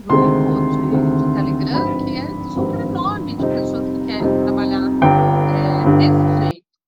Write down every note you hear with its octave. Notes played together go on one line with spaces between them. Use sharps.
D2 C3 D#3 G#3 C4 C6
D2 C3 D#3 G#3 C4
G#1 G2 F3 C4 B5
G#1 G2 F3 C4
F2 C3 G3 C4 D#4
F2 C3 G3 C4 D#4
G1 G2 D3 G5
G1 G2 D3